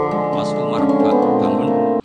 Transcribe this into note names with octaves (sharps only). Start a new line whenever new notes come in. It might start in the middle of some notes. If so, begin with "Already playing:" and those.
Already playing: D3 F3 D4
G#3
D3
G#3
D3 C#4
C#4
D3 C4
B3
A#2 C4
A3
A#2